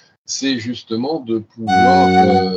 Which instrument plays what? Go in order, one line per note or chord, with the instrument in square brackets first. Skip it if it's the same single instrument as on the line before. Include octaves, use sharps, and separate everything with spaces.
[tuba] F#2 [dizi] F#5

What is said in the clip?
c'est justement de pouvoir